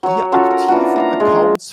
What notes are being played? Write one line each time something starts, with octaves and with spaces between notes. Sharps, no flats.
F#3 C#5
C#4 F4 F#4 A4
A#4
E3 D4 F4 F#4
A#3 F5 A#5
G#3 F4